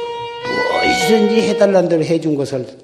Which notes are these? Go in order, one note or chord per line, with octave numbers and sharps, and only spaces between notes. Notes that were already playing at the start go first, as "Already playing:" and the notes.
Already playing: A#4
B4
F#5
A#4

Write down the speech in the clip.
무엇이든지 해달라는 대로 해준 것을